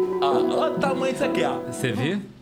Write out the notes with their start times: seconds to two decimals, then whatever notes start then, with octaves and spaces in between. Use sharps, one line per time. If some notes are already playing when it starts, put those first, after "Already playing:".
Already playing: F#3 F#4
0.13 F#4
0.31 B3 E4
0.77 F#3
1.22 B3 E4